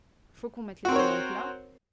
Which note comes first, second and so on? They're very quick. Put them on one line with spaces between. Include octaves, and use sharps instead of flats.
F#4 C4 A#4 C#5 C5